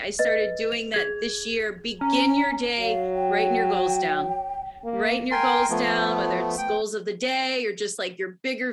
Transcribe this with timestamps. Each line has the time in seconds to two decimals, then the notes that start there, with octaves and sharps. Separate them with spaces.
0.19 B4 D#5 A6
0.72 F7
0.94 G#4 G#6
2.01 C#4 A#5
2.79 F#3 F5
3.15 G5
4.84 A#3
5.31 A#4 G5 G#5 C6
5.70 F3 A3 B3
6.58 G5